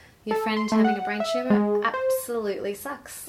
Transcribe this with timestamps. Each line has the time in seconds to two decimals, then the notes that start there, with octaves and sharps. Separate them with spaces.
0.31 A4
0.57 C6
0.72 A3
0.84 F#5
1.20 E5
1.50 G#3
1.94 C5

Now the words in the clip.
your friend having a brain tumor absolutely sucks.